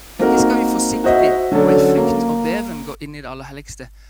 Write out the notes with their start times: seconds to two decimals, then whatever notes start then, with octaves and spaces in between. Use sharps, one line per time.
0.19 A#3 C4 D#4 F#4 A#4
1.04 F#4 C5 D#5 E5
1.52 D3 F#3 C#4 A4 D5
1.97 A#3